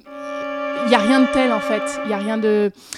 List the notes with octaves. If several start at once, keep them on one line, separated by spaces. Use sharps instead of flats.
C#4 D5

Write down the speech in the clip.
il n'y a rien de tel en fait. Il n'y a rien de.